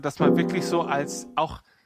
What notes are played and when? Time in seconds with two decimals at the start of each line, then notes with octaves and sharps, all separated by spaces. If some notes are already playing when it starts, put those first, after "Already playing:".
0.20 F3 G3 B3 C#4 G#4 B4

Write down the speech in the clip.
Dass man wirklich so als auch